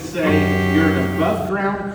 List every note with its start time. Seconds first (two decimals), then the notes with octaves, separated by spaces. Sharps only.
0.23 F#2 G4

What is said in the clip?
say, you're an above ground